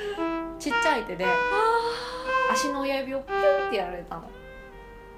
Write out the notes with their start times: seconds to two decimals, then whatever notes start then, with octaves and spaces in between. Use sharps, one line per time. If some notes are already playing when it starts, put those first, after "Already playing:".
0.19 E4
0.71 A#4
1.23 B4
2.26 C5
3.30 G4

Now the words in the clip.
ちっちゃい手で足の親指をピュンってやられたの。